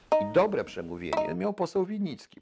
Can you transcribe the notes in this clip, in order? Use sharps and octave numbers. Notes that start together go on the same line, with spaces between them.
D#4
E4
D#4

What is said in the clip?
i dobre przemówienie miał poseł Winnicki.